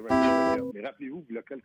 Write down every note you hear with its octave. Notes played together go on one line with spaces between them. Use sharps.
C4 E4 G4
B4
B4